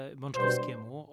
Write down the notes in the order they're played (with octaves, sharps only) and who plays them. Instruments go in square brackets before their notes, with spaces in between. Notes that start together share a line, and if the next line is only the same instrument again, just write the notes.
[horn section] B2 G3 B3 D4 C5